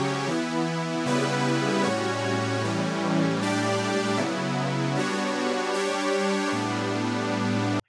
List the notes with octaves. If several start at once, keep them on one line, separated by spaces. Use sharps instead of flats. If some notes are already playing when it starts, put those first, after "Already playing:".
Already playing: C#3 F#3 C#4 G4 C#5
E3 B3 E4
C#3 G3 B3 E4 B4
A2 G3 C#4 F#4 C#5
A2 E3 G3 C#4
A2 G3 D4 G4 D5
C#3 F#3 B3 E4
G3 B3 D4 F#4 C#5
G3 D4 G4 C#5
A2 G3 B3 D4